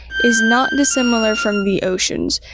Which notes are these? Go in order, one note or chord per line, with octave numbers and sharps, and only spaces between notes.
G6
F6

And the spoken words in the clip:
is not dissimilar from the oceans.